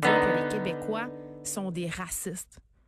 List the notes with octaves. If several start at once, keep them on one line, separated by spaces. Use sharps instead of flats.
D3 B3 D#4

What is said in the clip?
dire que les Québécois sont des racistes.